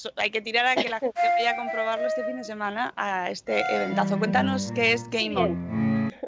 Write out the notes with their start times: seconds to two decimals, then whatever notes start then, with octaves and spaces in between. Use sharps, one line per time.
1.17 F5
1.49 G5
1.66 E5
1.94 D#5
3.50 F5 F#5
3.88 E3 G3
4.29 G2
4.70 A#2
5.31 F2 C3
5.66 A2 C#3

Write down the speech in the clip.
hay que tirar a que la gente vaya a comprobarlo este fin de semana a este eventazo. Cuéntanos qué es Game On.